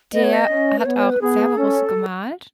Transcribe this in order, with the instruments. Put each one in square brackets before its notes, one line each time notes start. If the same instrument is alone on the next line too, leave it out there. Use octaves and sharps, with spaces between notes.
[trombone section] B3 [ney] D#5
[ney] C#5
D#5
[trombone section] C#4
[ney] B4
[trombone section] B3 [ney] C#5
[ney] C#5
B4
[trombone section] B3 [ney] G#4
[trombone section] C#4 [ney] A4